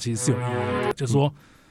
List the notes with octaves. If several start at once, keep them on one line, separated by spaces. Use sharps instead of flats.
B2
G#3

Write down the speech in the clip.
其实是有意义的，就是说，